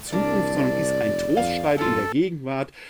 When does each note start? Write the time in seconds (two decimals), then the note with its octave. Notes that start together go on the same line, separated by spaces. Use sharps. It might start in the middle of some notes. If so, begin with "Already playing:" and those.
0.12 C2 D4 A#4 D5
1.03 F1
1.37 F2 F5
1.78 F#2 C#4 F4 A4